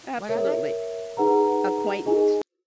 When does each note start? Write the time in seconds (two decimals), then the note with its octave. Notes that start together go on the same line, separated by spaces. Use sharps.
0.29 A#4 C#5 E5
1.17 D#4 G#4 B4 F#5 A#5
2.06 D#4 G#4 D#5 G#5